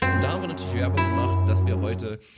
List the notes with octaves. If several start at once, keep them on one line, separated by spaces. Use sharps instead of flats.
F#2 C4
E4